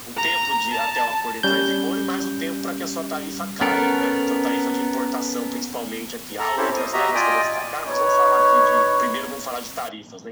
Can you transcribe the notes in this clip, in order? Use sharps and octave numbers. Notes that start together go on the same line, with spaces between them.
A#5
A5
G3 C#4 G6
B3 C#4 A4 A#4
A4 A#5
C4 C#4 E4 G4 A4 C5
D#6
F#4 G4 D#5 E5 A#5
F4 D5 D#5 G5 G#5
D#4 B4 C#5